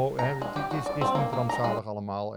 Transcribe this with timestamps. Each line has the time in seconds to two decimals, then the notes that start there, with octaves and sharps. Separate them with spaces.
0.19 A#5
0.42 G#3
0.56 G4
0.71 F#4
0.86 D5
1.01 C4
1.15 A#3
1.33 A#3
1.49 A#5
1.64 G#3